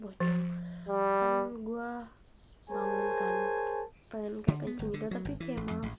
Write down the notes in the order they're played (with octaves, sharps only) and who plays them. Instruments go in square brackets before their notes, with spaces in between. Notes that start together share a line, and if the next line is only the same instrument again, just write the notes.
[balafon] F3
[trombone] G3
[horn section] G#4 A#4 C5 C#5 G#5 A5
[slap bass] D3
B3
G1
D3
F#3
G#1
E3
A1
F2
A1